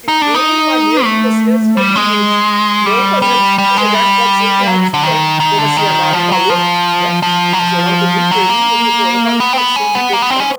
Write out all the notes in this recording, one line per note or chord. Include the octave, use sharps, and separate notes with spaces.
D#4
D4
D#4
A3
G3
G#3
G3
G3
G3
G#3
G3
F#3
D3
D#3
D#3
D3
D#3
F3
F#3
F3
F3
F#3
F3
F#3
A#3
B3
C4
B3
C#4
B3
A#3
B3
C4
C#4